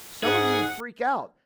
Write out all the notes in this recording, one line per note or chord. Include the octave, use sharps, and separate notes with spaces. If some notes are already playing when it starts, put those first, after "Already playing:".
G#2 G#4 F#5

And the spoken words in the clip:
Some of you would freak out.